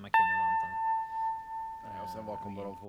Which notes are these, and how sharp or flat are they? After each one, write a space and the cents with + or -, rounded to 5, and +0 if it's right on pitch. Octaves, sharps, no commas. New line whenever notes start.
A5 +25